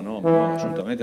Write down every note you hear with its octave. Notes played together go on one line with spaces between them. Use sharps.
E3